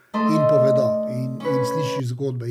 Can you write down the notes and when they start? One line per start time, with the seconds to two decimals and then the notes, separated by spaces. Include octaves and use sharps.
0.14 A3 D4 A4 D#5 C6
1.40 C#4 B4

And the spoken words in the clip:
In povedo, in, in slišiš zgodbe.